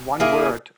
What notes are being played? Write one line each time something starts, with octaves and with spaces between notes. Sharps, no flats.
A#3 E4 G#4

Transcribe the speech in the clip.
one word